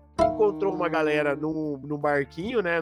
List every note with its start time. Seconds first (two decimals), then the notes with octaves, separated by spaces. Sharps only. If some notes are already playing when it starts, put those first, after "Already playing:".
0.19 D#3 E4 F5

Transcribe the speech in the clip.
encontrou uma galera num, num barquinho, né?